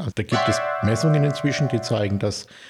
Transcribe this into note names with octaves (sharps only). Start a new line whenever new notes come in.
C#5 D5 E5 F#5 G5 C6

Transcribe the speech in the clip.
Also da gibt es Messungen inzwischen, die zeigen, dass